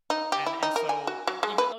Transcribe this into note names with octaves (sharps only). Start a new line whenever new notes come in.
D#4
G4
E4
D#4
A#4
G#5
F#4
F#3
G#3
B4